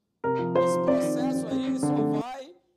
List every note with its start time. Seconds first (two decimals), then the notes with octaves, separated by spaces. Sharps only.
0.24 C3 A#4
0.39 F3
0.55 F3 C5
0.71 F3
0.87 C4 D5
1.03 D#3
1.19 C4
1.35 C4
1.51 C4
1.67 C4
1.83 D3
1.98 A3